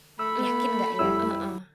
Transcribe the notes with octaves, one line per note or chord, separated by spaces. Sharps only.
A3 B5 E6
F2 G3 E4 E6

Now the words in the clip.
Yakin mm, nggak ya, gitu ya? eh-eh,